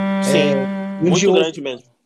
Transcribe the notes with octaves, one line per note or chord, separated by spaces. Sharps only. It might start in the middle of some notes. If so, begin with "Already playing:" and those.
Already playing: G3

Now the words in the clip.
Sim. É, muito grande mesmo.